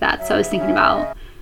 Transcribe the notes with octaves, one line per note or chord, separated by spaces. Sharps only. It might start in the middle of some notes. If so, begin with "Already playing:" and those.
F#3 E5
C#3
C#4
C#3
D#5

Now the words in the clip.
that. So I was thinking about